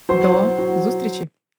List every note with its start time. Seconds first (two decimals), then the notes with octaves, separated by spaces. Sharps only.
0.09 F#3 C5 C6
0.33 F#3
0.59 F#3